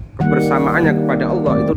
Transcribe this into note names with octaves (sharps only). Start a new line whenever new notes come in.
D#3 G3 A#3 F#5
D#3 G3 A#3
D#3 A3 C4 D5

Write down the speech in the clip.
kebersamaannya kepada Allah itu